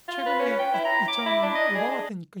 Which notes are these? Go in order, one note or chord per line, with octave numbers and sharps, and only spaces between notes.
F4
B4
C#4
G5
E4
A#5
D6
E4
D4
D#5
G#4
D4